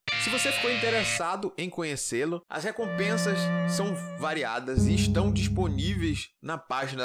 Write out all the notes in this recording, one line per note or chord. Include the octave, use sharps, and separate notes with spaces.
D5 F5
F3 D5
C#2 G2 G#3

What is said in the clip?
Se você ficou interessado em conhecê-lo, as recompensas são variadas e estão disponíveis na página